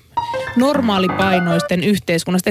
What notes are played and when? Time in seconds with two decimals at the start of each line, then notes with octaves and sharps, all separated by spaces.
0.17 A#5
0.34 C5
0.47 A6
0.75 F#2
0.96 D#6
1.09 G1
1.21 F#6
1.33 F5
1.51 D5